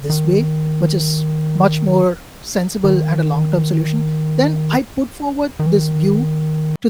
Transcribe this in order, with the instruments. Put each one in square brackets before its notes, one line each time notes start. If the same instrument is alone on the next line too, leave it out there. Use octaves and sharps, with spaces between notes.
[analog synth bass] D#3
D#3
D#3
E3
D#3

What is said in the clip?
this way which is much more sensible and a long term solution then i put forward this view to